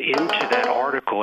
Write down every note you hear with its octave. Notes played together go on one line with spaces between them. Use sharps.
A3
G#3
G#3
G3
B3
B3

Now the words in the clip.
into that article